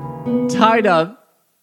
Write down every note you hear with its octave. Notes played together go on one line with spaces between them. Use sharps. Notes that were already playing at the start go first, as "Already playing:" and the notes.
Already playing: D#2 C#3 E3
B3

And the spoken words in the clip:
tied up,